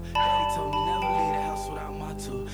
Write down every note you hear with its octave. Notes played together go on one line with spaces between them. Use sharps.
D5 A5 B5
G4
A5 B5
B4 G5 A5
B4
G4
G4